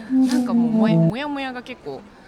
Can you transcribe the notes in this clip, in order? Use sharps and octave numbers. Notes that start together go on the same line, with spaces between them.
C4
B3
A#3
A3
E3